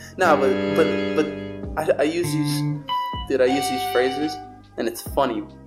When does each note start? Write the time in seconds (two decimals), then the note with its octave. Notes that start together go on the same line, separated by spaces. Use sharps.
0.22 G2 G#4
2.24 D3
2.89 B5
3.46 G4 F#5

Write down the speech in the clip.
no, but but but I, I use these, dude. I use these phrases, and it's funny